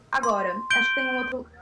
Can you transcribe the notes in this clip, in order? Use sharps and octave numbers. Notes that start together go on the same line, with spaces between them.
C6
G6 D7 G7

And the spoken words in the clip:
Agora, acho que tem um outro,